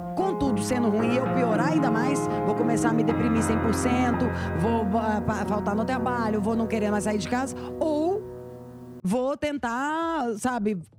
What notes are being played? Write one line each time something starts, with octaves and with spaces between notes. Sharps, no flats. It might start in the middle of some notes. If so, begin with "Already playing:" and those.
Already playing: F3
G#3
G#2
G#3
A#1
F3
D#3
G#3
G#3
G#3
D#3
D#3
F2
F1
C3
F1
F2
F1
A#3
A#3
B2
F#3
B2
B2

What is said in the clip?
Contudo, sendo ruim eu piorar ainda mais, vou começar a me deprimir 100%, vou pa- faltar no trabalho, vou não querer mais sair de casa. Ou vou tentar, sabe,